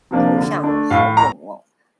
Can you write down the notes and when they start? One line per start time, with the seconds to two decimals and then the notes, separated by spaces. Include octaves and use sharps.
0.11 C3 F3 A#3 D4
0.38 D3
0.64 A3 D4
0.90 A2 F5
1.17 A#5